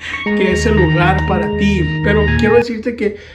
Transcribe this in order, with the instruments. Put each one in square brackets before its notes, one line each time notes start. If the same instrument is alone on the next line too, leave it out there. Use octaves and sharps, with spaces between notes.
[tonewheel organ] C#6
G#3 A#5
D#2
D#3 A#5
D#2
G#3
D#2
D#3
D#2
A#2 G#5